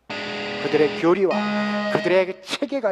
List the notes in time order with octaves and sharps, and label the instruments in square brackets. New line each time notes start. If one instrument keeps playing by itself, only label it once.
[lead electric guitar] G#3 D4
[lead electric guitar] C#2 D#5 [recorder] G#3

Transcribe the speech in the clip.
그들의 교리와 그들의 체계가